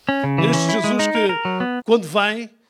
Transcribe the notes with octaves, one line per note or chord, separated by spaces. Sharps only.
C#4
C#3
E3
C#4
E4
G#3
D#4
A#4
A#4
F#3
B3